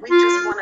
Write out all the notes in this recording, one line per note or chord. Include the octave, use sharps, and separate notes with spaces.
F4